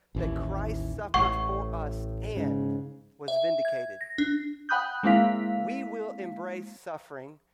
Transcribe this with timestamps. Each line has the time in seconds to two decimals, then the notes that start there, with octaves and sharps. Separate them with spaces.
0.15 A1 D#2 E3
1.14 A1 A2 F#5 C#6
2.35 G#2 C#3
3.28 E5
3.65 G#6
4.01 A#6
4.18 D4
4.69 F#5 G5 B5 D#6 F#6 G6
5.03 G#3 A#3 C4 E4 F5 B6